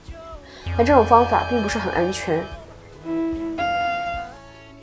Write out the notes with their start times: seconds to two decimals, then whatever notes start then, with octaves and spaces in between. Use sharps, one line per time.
0.66 F2 D5 G#5 G6
3.05 E4
3.58 F5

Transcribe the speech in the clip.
但这种方法并不是很安全。